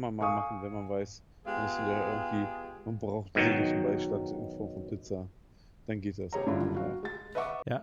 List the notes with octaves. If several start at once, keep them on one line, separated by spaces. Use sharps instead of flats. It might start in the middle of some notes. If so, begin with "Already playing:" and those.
F5 G#5 C#6 D#6
G#3 B3 F4 G4 G#4
G#2 B2 D#3 F#3
G4 G#4 C#5 A#5
G2 D3 G3 E4 F4
F#1
F#4 F5
G#3 A6
B4 D#5 E5 F#5 C#6 D6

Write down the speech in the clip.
man mal machen, wenn man weiß, man ist in der irgendwie, man braucht seelischen Beistand in Form von Pizza. Dann geht das auch, ja. Ja,